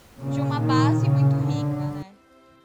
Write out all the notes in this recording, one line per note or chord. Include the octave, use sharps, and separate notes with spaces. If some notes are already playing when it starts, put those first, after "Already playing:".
A#2 C#3
D#3
C#3
D3